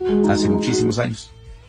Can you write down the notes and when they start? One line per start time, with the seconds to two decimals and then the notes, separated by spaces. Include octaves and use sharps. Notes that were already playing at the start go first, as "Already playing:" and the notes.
Already playing: F#4
0.09 G#3
0.24 D#4
0.39 G#3
0.54 D#4
0.69 F#4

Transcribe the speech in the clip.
hace muchísimos años